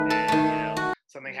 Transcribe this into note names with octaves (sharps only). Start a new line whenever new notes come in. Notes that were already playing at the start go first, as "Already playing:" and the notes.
Already playing: D#3 A3 B4
A4
D#3 A3
F#4